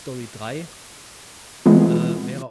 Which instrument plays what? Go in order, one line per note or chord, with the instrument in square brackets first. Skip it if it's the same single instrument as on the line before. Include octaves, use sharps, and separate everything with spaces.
[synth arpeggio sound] E3 G#3 A3 B3 C4 F4